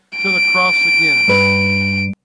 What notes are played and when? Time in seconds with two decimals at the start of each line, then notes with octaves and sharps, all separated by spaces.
0.17 D7
1.28 G2 B4